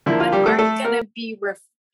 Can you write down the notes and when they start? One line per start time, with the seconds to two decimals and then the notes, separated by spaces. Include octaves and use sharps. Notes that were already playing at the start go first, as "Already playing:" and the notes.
0.06 D3 F3 A#3 E4
0.20 F4
0.32 G3 G4
0.46 A3 A4
0.59 A3 A4
0.85 A#3 A#4